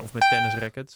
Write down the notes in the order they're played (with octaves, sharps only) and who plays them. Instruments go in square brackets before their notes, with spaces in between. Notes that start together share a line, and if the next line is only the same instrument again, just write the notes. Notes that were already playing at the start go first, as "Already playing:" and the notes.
[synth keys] G5